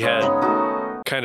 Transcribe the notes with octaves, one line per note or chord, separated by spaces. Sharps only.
C#3 G#3 C#4
B3 D#4
D#3 A3 D#4 F#4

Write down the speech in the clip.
had kind